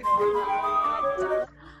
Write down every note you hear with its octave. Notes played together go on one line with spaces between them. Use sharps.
C6
G#4
B5
G5
D#6
D6
C#5
F#4
D#5